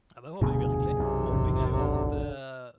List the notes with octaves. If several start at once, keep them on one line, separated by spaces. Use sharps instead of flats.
F1 D2 G2 B2 G#4
B1 F#2 C3
E1 A1 C#3
D3